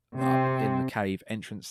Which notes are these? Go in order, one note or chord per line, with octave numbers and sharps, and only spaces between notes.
C3 C4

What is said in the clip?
up in the cave entrance.